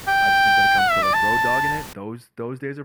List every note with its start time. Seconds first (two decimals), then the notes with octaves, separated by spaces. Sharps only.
0.08 G5
0.79 F#5
0.90 E5
1.02 D5
1.14 A5